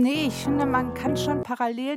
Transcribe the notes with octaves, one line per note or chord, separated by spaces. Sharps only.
F1
E2 C3 E3
E2
B2 F#3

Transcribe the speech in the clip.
nee, ich finde, man kann schon parallel